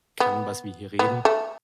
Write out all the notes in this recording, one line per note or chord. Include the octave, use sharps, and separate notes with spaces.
B3
B3
A3